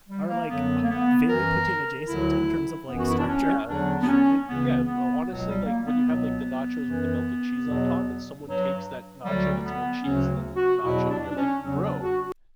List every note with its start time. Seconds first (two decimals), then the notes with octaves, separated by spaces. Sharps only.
0.09 G3
0.28 A#3
0.49 F#2 D3 F#3 B3
0.82 A#3
0.89 B3
1.29 F#2 E3 A#4
2.08 D2 D3 F#3 E4
2.87 F#2 B3
2.93 E3
3.00 F#4
3.09 E4
3.18 D4
3.27 C#4
3.67 E2 D3 F#3 D4
4.01 B3
4.07 C#4
4.46 C#2 C#3 E3 B3
4.86 B3
5.26 C#2 B2 F#3
5.46 G3
5.66 A#3
5.85 B3
6.05 C#2 B2 F#3 B3
6.85 F#2 E3
7.65 E2 B2 F#3
8.45 G2 F#3
9.24 D2 D3 F#3 G3
9.63 B3
10.03 D2 C#3 F#3 C#4
10.57 F#4
10.82 E2 B2 F#3 E4
11.10 D4
11.30 D4
11.36 C#4
11.63 E2 C#3 F#3 C#4
11.83 D4
12.02 F#4